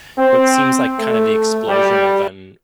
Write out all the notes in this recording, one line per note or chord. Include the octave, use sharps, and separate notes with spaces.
C4
A3
G3